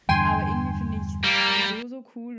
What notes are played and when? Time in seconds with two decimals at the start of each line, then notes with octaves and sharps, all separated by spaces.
0.09 E2 G2 D3 G5 G#5 C6
1.24 G3 A#3